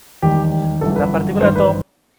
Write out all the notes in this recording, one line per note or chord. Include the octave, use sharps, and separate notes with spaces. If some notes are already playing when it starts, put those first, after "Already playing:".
E1 D#2 D#3 G3 G4
G1 F#2 E3 A4
B4
A1 G2 D#3 C5
B4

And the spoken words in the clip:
La partícula to